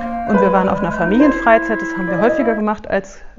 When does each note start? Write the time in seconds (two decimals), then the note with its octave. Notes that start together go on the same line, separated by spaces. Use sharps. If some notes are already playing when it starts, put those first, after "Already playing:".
Already playing: A#3 C5
0.27 A3
0.34 G#3 B4
0.55 G3
0.78 G#3
0.92 A3
1.06 D#4
1.20 E4 C5
2.08 D5
2.18 D#5
2.29 D#5
2.38 E4 E5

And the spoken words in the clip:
und wir waren auf einer Familienfreizeit, das haben wir häufiger gemacht als